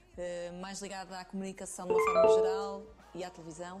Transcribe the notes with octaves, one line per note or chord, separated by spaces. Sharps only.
A4
C6
D6
E5
A4